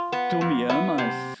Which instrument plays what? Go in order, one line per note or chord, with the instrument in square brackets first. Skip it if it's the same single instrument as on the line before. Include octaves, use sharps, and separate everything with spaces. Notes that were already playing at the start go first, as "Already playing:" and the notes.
Already playing: [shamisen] F4
[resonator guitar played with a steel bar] B3
F2
[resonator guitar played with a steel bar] B3 [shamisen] E4
[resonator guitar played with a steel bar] C3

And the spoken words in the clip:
Tu me amas?